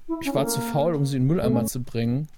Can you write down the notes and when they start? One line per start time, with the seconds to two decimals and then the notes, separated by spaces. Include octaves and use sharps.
0.08 E4
0.25 C#4
0.36 A3
0.42 A#3
1.42 A2 A3
1.52 C#4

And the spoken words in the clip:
ich war zu faul, um sie in den Mülleimer zu bringen.